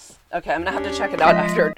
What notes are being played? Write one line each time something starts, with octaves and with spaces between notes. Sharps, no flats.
C#4 D4 G4
F3 G#3 D#5 E5 B6